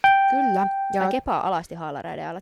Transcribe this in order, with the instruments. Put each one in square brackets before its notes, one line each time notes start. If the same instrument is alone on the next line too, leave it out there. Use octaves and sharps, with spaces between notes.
[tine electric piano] G5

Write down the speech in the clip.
Kyllä. Ja Ja, kepaa alasti haalareiden alla.